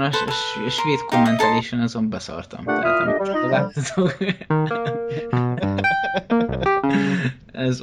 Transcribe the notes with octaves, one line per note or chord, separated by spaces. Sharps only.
A4 B4 C5
A4 B4
A#4 C6
D#4 G4 C5 F5
D#5 E5
D#4 A4 A5 C6
A#2 D3 A3 D4 G4 F#5
A#2 E4 F4 E5 D#6 F6
A#2 A3 D4 G4 D#5
G3
D#4 F4 D#5
D3 F3 G3
D#3
A#3
B2
G2
G5
A#3
C2
G4
C#3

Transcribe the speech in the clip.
a, a, a svéd kommentelésen azon beszartam. Tehát amit láttatok. Ez